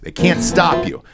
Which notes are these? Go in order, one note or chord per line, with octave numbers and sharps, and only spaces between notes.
C#3 F3 A#3 D#4
D2 A#2 A3
E3 F3 B3
F4 F#4 B4 C5 E5